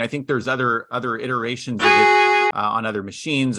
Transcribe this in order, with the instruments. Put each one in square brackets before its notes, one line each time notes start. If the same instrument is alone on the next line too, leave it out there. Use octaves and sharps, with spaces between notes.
[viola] F#4 G#4